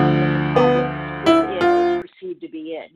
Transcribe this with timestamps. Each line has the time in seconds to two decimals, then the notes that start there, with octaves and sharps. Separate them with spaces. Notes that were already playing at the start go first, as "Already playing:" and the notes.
Already playing: D2 D3 F3
0.56 B3
1.26 E4
1.61 F4